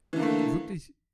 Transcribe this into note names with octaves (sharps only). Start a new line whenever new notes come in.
D3 E3 A3 A#3